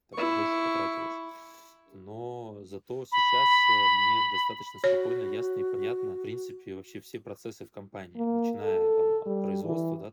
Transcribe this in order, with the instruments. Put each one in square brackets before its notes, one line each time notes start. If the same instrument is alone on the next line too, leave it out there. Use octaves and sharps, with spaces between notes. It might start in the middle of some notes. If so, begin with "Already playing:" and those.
[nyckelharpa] E4 C#6
[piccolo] B5
[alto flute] F#4 [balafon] C#5
[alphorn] A#3
A4
G3
E3